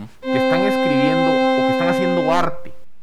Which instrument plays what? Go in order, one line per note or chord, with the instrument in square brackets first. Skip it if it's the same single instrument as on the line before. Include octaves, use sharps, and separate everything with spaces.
[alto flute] C4 [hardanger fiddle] C5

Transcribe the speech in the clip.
que están escribiendo o que están haciendo arte,